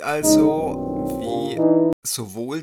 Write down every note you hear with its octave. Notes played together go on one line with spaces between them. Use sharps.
A#1 C#3 G#3 D#4
B1 G2 A#2 D#3 F#3 C4
G2 A#2
E3 D4 D#4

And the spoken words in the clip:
also, wie sowohl